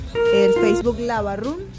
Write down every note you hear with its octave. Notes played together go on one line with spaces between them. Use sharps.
A#4
F4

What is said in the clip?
el Facebook Lavarrun